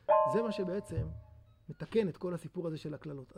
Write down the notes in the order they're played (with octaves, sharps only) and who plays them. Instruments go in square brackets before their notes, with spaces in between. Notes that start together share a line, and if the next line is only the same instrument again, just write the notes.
[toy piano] D5 D#5 A5 C6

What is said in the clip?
זה מה שבעצם מתקן את כל הסיפור הזה של הקללות.